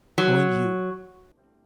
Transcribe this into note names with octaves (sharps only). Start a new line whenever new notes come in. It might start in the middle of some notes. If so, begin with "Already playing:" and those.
F#3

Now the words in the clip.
on you,